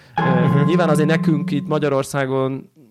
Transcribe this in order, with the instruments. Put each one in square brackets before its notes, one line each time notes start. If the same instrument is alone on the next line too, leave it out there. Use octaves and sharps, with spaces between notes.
[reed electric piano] E3 C6 [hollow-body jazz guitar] F#3 A4 G#5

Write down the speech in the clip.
Uh-huh. Nyilván azért nekünk itt Magyarországon